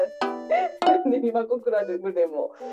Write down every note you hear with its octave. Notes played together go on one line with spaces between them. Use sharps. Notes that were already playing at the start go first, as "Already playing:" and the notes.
B3 E4 G4
F4 F#5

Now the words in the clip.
練馬区クラブでも、